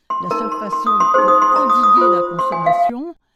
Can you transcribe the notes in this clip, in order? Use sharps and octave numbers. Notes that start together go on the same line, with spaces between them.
C6
D#4 A#4 A#5
C6
C6
D#6
C6
D#4 G#4 C5 C6
D#6
C6
A#5
D#6
D#6
F4 C5
C6
G#5
F5